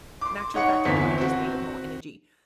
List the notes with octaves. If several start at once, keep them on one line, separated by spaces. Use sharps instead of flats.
C6 D6
D#4 C#5 F#5 C#6 C#7
G1 E2 C4 B6
C4 F#4